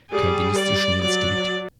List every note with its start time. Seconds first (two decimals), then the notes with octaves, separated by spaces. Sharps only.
0.10 G3 G#4
0.56 D5
1.01 F#3 D5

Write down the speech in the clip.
kalvinistischen Instinkt,